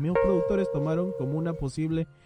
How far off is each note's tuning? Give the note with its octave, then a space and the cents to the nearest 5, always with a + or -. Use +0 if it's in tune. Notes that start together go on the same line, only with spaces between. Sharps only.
A#4 +0 C#5 -45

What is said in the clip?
mismos productores tomaron como una posible